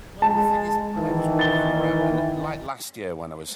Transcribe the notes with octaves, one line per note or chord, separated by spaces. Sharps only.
G#3 A5
D#3 E3
A6 G7